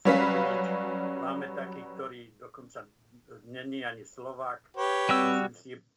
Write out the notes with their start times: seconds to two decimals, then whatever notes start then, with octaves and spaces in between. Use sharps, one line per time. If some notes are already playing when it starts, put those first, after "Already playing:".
0.05 F#3 G3 C#4 B4 F5 B6
4.77 G4 B4 C#5
5.09 G3 C4 F#4 E6